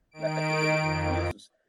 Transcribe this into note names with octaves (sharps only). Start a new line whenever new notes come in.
D#3 D7
F2